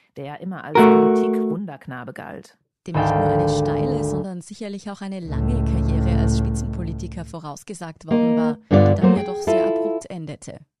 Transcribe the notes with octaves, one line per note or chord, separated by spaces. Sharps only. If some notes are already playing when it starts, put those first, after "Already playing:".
A3 F#4 A#4
G#1 D2 G#3 A4 F5 G5
C#2 A2
A#3 D#5
G2 D3 B3 F4 G#4 D5
F#3 A3 A#3 C5
G#4 G5
E4 F4 A4